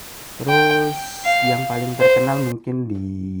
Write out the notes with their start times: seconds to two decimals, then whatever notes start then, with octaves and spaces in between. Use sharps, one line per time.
0.49 G5
1.25 F5
2.00 C5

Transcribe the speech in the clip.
Terus yang paling terkenal mungkin di